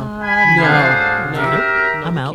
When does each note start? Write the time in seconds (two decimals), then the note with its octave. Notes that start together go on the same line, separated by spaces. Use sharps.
0.23 G#5 B5
0.59 D4 G#4 A4 C5 F5 F#5
1.36 G4 A#4 E5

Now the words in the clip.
Uh, no. no. No. Nope. No, I'm out.